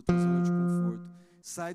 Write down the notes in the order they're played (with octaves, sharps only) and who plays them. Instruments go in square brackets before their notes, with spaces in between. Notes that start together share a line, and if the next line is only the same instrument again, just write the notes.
[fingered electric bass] F3